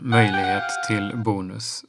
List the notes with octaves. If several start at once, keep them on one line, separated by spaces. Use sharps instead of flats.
F#5
G#5
G5
F#5
F5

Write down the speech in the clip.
möjlighet till bonus